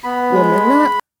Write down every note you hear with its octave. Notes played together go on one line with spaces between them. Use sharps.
B3 B5
G#3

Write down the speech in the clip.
我们呢，